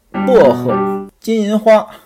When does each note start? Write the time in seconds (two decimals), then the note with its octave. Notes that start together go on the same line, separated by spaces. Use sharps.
0.14 G3 D4 G4
0.41 B2
0.68 G3 D4 G4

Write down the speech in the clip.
薄荷、金银花